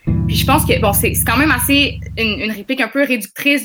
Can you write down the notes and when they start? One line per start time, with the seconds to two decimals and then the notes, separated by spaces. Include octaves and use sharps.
0.07 D2 G2 A#2 E3